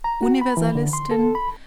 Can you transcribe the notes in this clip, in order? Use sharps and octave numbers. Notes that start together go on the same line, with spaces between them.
A#5
F#4
B5
E3
D3
C6
A4
B5